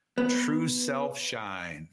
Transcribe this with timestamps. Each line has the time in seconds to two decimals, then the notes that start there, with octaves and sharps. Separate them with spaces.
0.18 B3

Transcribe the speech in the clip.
true self shine.